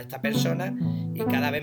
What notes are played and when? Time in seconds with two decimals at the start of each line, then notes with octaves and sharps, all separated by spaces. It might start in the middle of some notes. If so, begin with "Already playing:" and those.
Already playing: B2
0.24 A3
0.34 C#3 F#3 B3
0.80 A2 E3
1.19 A3
1.26 A2 F#3 B3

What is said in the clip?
esta persona y cada vez